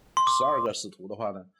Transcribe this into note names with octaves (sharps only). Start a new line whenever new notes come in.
C6
D6